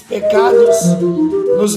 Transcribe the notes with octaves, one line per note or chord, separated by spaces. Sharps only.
D#5
G4
A#4
E5
F3
F4
D#4
G4
B4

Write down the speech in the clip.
pecados, nos